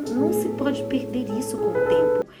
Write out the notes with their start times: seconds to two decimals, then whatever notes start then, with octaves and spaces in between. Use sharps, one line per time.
0.05 A4
0.16 A2 F#3 B3 G#4
0.31 G#4
0.45 A4
0.59 C#5
0.73 A4
1.29 A4
1.58 G#4
1.75 B4
1.86 A4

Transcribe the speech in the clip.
não se pode perder isso com o tempo.